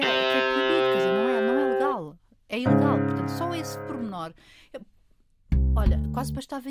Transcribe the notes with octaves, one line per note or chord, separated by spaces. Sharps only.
G4 C5
G#2 C#3
C2
D2